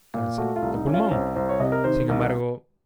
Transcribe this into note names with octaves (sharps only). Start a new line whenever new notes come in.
A#2
A3 F#4
F4
C2
D#4
C#4
F4
C2 C5
C2 C5
C#5
C3 D#5
A#4
D#3 C5
C2 A#4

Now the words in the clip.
cáncer de pulmón. Sin embargo,